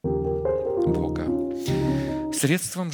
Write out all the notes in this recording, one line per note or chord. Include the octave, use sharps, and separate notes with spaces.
D#2 C#3 F3 G4 A#4
G4 A#4
G#4 C5
C5
G4 A#4
F4
D#2 C#3 F3 D#4 G4
C#4 F4
C#2 C3 F3 D#4 G4
D#4
C#4
D#4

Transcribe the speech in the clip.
Бога. Средством